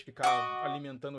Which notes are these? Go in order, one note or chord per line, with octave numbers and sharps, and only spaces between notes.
F#4 D#5 D6